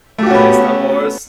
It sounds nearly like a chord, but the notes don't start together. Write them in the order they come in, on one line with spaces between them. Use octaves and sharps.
A3 G4 F#4 C#4 B3